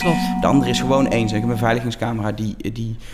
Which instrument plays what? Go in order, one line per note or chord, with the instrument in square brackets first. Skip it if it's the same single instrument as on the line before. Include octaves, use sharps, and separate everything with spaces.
[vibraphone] F#3 A#3 B3 F#5